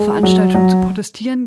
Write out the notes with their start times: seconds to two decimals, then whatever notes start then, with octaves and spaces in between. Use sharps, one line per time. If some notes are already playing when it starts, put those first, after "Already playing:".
Already playing: G#3
0.23 F#3
0.54 F#3